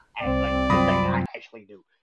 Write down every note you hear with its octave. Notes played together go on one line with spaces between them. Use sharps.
C2 C4 D5
C2 F#2 C4 F4 B5 D#6 A#6